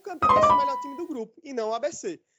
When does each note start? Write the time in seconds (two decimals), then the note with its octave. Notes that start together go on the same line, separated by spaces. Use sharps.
0.22 D#6
0.29 C6
0.36 D#5
0.43 D6
0.50 B5